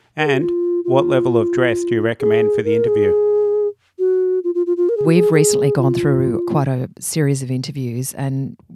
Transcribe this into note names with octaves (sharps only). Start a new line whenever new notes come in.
A#4
G#4
F#4
F4
F4
G#4
A#4
G#4
F#4
F4
F4
F4
F4
A#4
G#4
F#4
G#4
G#4
F4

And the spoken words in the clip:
And what level of dress do you recommend for the interview? We've recently gone through quite a series of interviews, and